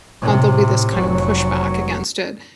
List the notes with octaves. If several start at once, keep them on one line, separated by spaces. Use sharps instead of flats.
A2 C3
F1 F#3